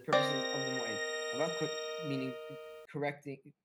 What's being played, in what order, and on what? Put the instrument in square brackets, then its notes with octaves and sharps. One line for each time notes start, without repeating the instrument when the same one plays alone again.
[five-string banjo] C4 D5 [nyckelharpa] A#4 D#5 [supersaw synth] A#6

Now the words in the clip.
purposes of the Moed. Meaning correcting,